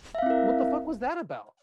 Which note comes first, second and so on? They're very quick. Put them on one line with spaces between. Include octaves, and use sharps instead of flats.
E5 F5 C4 E4 A#4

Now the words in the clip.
what the fuck was that about?